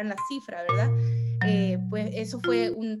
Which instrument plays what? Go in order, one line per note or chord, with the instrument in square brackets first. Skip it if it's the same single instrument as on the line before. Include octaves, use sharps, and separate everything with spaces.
[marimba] C6
A#2
F#3
F4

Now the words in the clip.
en la cifra, ¿verdad? Eh, pues eso fue un